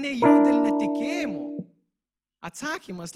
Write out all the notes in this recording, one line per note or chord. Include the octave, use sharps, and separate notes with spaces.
D4 E4 A#4